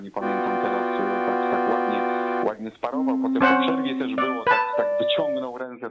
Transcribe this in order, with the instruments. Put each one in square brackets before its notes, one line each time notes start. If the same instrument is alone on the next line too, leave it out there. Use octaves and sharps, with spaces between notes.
[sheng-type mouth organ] B3 F4 F#4 D5 G5
[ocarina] C4
[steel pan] C#4 C5 F#5
D5
B4 A5
[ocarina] D5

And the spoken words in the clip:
nie pamiętam teraz tak, tak ładnie, ładnie sparował. Potem po przerwie też było, tak, tak wyciągnął ręce